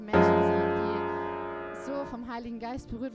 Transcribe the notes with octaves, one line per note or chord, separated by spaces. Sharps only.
F#2 F3 G#3